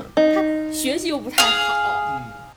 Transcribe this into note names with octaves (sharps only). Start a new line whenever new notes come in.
D#4
G#4 F5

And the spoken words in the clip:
他学习又不太好，嗯，